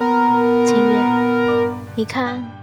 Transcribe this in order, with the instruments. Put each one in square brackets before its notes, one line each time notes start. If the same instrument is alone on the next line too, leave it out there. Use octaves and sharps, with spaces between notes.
[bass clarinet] B3 [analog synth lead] A#4